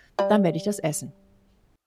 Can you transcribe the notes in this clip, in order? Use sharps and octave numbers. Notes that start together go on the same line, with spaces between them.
G3 B5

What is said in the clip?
dann werde ich das essen.